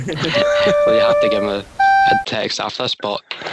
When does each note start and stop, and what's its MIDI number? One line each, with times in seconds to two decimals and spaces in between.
0.35 1.60 74
1.80 2.18 79